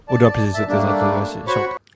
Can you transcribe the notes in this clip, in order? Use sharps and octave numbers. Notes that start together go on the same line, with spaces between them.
D5 A5
A#2 E5 A5
G3 A3 A#3 D4
F#4 C5 C#5 B5 C#6